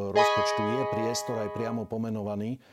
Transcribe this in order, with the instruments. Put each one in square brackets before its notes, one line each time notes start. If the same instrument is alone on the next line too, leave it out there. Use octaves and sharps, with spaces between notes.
[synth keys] G#4 D#5 G#5 B5 C#6